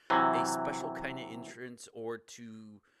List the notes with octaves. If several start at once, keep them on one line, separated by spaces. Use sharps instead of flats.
C3 E3 F#3